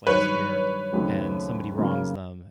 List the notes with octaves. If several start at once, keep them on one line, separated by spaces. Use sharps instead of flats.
G2 D#3 F#3 B4 C#5
D#2 C#3 F#3 A3 C4
C#3 F#3 A#3